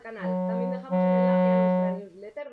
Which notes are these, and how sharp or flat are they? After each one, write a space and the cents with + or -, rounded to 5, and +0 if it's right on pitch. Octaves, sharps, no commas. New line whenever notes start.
F#3 -20
F#3 -20